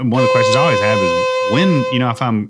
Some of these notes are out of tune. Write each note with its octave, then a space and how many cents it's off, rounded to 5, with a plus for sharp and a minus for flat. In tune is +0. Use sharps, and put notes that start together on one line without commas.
C5 -30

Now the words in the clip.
one of the questions I always have is when, you know, if I'm